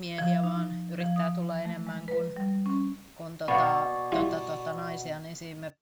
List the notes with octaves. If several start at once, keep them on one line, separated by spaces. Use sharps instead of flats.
F3
D#4
F3
D#6
A3
G#3
B4
G3
C#4
B2 B3 D5 F5 B5 C#6
G3 E4 F4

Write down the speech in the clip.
miehiä vaan yrittää tulla enemmän kuin, kuin tota, tota, tota, naisia, niin siinä me